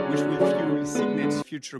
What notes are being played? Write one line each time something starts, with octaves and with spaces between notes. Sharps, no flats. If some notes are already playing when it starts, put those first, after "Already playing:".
Already playing: D3 F#3 C#4 G#4 D5
D3
F#3 C#4 G#4 D5
D3
G#3 B3
D3